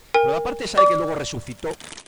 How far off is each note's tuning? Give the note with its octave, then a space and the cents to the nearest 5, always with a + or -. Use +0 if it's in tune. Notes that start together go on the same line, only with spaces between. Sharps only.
A#4 +0 G#5 -45
D5 +0 D6 -40